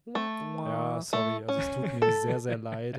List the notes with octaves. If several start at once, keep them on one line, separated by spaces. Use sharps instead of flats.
A3
A3
C#4
A4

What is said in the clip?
Wah, wah. Ja, sorry, also es tut mir sehr, sehr leid.